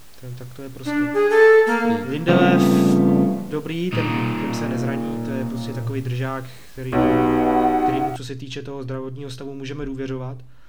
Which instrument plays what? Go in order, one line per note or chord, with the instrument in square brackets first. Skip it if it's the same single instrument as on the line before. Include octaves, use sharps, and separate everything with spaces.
[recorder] D4
G#4
A4
A#3
[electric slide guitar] C#3 F3 G3 A3 B3 C4
[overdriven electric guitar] A#2 D#4
[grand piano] B1 [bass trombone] B2 [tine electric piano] D#4 G4 [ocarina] F#5